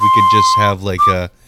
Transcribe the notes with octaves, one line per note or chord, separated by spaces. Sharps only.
C6
D6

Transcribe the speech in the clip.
We could just have like a,